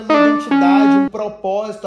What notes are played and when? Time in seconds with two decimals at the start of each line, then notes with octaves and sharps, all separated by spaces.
0.10 D#4
0.14 D4
0.51 C#4